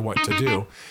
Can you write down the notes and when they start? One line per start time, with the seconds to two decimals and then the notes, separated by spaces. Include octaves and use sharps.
0.17 D#4
0.31 D#4
0.47 D4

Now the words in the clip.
what to do,